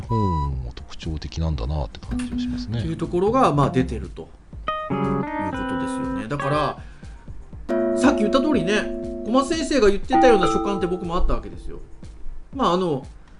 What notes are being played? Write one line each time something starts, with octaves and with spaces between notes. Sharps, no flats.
B5
B3
B3
D1
D3
E3
F3
C2
D#5
C#3 F#3 G3 G#4
D4 D#4
C4 B4
G4 C#5
A3 B3 F4 C#5 E5
E4 G5
A4 E6